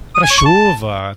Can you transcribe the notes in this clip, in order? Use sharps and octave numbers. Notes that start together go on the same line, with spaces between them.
D#6
G#5
C#5
C#6
A5